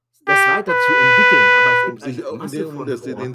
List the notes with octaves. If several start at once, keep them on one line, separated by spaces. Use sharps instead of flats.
G4
B4